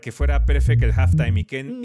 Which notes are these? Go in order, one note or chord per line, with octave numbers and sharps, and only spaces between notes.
C2
A1
B1
A#2
A#1
F2
D#3
F#2